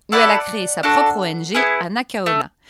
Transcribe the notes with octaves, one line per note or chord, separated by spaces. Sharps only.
A3 E4 A4 D5 F#5
D4 F#4 A4
B3 E4 G#4
A3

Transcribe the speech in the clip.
où elle a créé sa propre ONG à Nakaona.